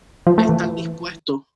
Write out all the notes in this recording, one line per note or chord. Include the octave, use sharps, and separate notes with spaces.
F3
A3
E3